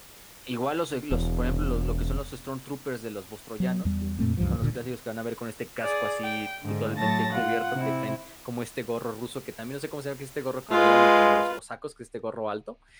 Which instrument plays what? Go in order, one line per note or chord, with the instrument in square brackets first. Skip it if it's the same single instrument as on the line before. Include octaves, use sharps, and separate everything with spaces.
[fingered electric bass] E1
[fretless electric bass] F#3
E2 G3
F2 A#2 A3 C4
C#2 G2 E3 F3
D1 A#2 D3
[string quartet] G#4 D5
G5
G#2 D3
A2 F#3 A5 A6 A#6
F4 F#5
C3 E4
[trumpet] G#3 [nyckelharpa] F4 B4